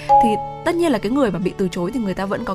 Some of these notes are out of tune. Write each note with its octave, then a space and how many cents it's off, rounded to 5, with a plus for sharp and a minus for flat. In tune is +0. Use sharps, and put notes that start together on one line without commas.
C#5 +0 G#5 +0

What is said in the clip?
thì tất nhiên là cái người mà bị từ chối thì người ta vẫn có